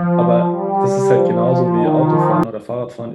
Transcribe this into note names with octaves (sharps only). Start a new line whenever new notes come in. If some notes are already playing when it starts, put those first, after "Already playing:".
Already playing: F3
G3
G3
F3
F3
D#3
F3